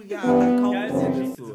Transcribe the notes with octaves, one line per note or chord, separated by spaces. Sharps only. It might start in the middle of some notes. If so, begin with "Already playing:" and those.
G2 E3 B3
F#2 C#3 E3 C4